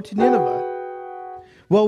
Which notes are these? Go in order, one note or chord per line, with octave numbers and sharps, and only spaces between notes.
F#4 G#4 B4 F#5 G5